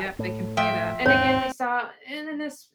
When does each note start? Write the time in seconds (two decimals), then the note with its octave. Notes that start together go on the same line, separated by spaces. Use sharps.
0.19 A2
0.57 F3 E5 G5
1.06 E1 D#2 G#2 C4 C#5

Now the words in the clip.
yep they can play that And again, we saw, and in this